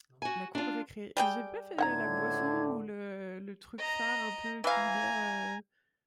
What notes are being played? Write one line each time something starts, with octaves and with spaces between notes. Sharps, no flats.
F#4 G#5
D4 F4
G3 G#4 G5
C#2 A2 D3 D#4 F#5 A#5 G#6
D#5 A#5
E3 F5 G#5 A#5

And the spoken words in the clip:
Non. La cour de récré. J'ai pas fait la boisson ou le, le truc phare un peu culinaire euh,